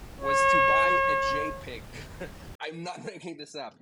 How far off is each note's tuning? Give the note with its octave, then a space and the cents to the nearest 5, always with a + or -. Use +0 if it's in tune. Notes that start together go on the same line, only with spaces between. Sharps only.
C#5 -35